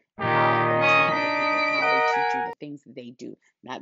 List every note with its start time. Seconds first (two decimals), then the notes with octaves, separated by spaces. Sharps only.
0.20 A#2 D#3 G4 D#5
0.80 C#4 C#6 D#6
1.11 D4 D#4 B6 D7
1.82 A#4 D#5 F#5
2.13 G#5